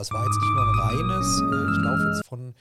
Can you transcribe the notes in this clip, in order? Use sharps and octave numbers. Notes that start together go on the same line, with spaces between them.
G#2 D6
G#2 D#6
G#2 D6
G#1 D#6
A#2 D#6
A#3 D#6
F#3
C#4
G#3
G2 F6
E3 E6
G#3 F6
G#3